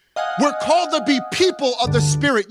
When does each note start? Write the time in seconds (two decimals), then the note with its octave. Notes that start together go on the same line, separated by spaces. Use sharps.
0.16 D#5 F5 F#5 G#5
1.84 D2 G2 D3